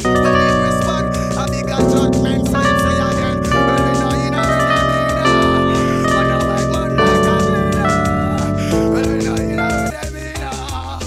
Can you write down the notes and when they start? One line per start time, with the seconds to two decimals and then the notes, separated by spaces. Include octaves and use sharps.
0.05 B2 F#3 B3 D#5
0.15 D5
0.25 C#5
0.35 D5
1.78 E2 B2 F#3 A3 C4
2.55 C#5
2.65 D5
3.51 C3 F3 A#3 C#4 D5
4.38 E5
4.49 D#5
4.59 D5
4.70 D#5
5.25 C3 F3 A3 D5
6.04 D#5
6.11 D5
6.98 G2 D3 F#3 A3 D5
7.85 E5
8.72 A2 E3 A3
9.58 F5